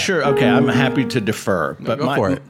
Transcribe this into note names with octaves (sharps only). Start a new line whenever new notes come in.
A#3 G#4
B2
B2
A#3